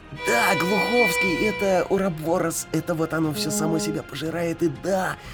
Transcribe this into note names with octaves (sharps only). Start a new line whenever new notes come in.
B4 D7
G#3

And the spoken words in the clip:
да, Глуховский, это Ураборос, это вот оно все само себя пожирает, и да,